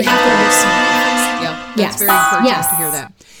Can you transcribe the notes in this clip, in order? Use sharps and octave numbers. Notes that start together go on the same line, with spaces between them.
B3 D#4 B4 C5 F5 A5 D6
G5 G#5 B5 C#6 D#6 F#6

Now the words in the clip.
You have to understand what you're fixing. Yeah, that's yes. very encouraging yes. to hear that.